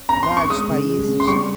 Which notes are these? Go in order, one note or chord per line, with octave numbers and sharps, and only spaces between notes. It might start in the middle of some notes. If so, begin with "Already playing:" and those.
A#5
C6
C#6
G#3 D#6
C#3
G#3
C#3
C6
G3 C#6